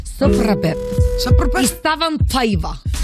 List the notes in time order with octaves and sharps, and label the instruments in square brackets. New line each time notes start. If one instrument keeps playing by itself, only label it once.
[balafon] G3 F4 G#4 [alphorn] B4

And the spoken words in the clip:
Soprapep. Y Stavan Paiva.